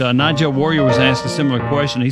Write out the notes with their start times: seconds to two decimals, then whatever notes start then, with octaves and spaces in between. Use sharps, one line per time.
0.19 A#2
0.54 F#3
0.78 D#5
0.89 F2 A#4 D5
1.25 F3
1.59 A#2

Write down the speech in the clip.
Uh, Nigel Warrior was asked a similar question. He